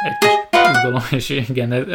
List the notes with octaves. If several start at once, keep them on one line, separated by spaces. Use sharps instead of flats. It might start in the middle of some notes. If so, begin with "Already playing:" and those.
Already playing: G#5
G#4 D#5
F4 B4 D#5 F#5
F5
F#5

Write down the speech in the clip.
egy kis izgalom, és igen, e-,